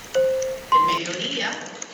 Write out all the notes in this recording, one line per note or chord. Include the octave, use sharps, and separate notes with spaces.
C5
C6